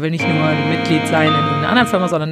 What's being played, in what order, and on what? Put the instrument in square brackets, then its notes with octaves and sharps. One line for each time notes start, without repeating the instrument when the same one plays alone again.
[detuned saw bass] G#2 [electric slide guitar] E3 C4 C#4 [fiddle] A#3 D#4 [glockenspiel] D7
[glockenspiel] D#6